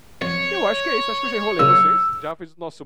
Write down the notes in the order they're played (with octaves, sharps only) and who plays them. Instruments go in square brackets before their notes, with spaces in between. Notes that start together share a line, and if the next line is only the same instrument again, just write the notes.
[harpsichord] F2 [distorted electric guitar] C#5
[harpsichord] F#2 A#2 C#3 [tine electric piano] E6